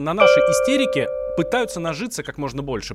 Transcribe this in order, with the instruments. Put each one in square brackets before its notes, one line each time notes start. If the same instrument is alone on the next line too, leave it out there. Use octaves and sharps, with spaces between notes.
[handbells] C5 D5 D6 D7